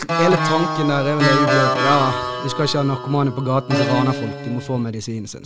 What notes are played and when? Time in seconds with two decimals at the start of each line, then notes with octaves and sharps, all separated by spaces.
0.09 E3
0.31 E3
0.37 D#3
1.20 D3
1.47 C3
1.75 B2
3.70 C#3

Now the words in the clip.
hele tanken der er vel egentlig at ja, vi skal ikke ha narkomane på gaten som raner folk. De må få medisinen sin.